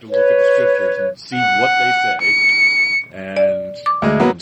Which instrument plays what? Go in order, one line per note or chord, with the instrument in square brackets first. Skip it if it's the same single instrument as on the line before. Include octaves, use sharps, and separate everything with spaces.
[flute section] B4 C#5
[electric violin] F#5
C#7
[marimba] D5
D6
[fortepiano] D2 G#3
F#3 A#3 B3